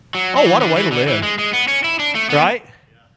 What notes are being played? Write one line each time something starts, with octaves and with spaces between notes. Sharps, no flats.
F#3
F#3
E3
D3
E3
D3
E3
G#3
G#3
B3
C#4
E4
D4
A3
B3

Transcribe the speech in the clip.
Oh, what a way to live. Right?